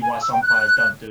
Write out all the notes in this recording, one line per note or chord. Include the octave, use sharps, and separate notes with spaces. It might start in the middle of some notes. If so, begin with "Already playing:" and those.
G#5
G#5
E6
G5
F#6